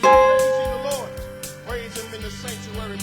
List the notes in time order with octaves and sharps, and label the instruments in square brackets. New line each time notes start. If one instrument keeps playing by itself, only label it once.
[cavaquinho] C5 G#5